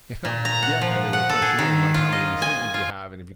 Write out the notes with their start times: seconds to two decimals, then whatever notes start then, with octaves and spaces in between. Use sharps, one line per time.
0.25 A#2
0.45 A#5
0.63 F#5
0.81 F3
1.13 F#5
1.29 A4
1.42 G#4
1.58 D#3
1.94 F4
2.12 D#5
2.42 G#5
2.74 F4